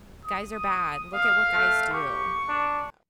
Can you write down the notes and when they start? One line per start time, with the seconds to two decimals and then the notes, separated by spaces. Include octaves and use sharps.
0.25 D#6
1.15 F5
1.53 A3
1.93 G4 C#6
2.48 D4